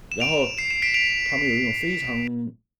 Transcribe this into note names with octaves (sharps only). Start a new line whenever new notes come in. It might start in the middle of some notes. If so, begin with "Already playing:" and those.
E7
D7 F7
C7 E7
C7 E7
B6 D7
D7 F7